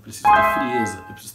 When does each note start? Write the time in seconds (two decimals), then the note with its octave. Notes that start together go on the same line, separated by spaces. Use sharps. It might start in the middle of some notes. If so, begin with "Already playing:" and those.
0.25 G#5
0.27 C6
0.30 D#6
0.33 G6
0.36 E5